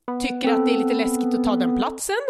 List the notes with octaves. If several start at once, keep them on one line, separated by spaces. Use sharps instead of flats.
B3
C4 A4